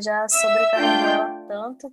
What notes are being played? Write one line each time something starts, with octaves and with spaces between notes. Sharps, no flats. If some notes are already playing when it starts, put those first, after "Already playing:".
E5 E6
A3 D4 F4 G5 G6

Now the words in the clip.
já sobrecarregou ela tanto